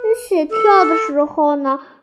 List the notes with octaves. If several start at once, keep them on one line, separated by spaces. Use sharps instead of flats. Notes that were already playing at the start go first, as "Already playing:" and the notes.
Already playing: B4
A4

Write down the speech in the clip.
写跳的时候呢，